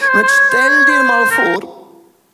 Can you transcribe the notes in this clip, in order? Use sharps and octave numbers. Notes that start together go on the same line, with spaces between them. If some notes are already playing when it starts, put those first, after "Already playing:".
C#5
C5
C5
C#5
C5
C#5
C5
A#4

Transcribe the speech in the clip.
Und jetzt stell dir mal vor,